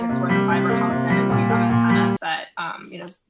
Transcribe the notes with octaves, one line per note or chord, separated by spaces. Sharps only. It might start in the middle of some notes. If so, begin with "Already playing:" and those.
Already playing: A#3
C3
G3
C3
A#3
C3
G3
A#2
A#3
A#2
G3